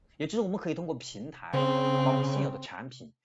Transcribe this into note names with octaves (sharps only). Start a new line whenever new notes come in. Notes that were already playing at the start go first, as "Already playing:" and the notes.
C#3 C4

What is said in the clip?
也就是我们可以通过平台把我们现有的产品。